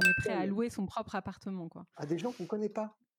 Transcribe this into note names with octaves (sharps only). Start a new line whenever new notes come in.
G6 E7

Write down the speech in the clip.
On est prêt à louer son propre appartement quoi. À des gens qu'on connaît pas.